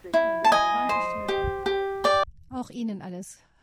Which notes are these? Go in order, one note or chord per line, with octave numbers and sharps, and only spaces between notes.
E4
A5
D#5 G#5
C5
G4
G4
D5 G5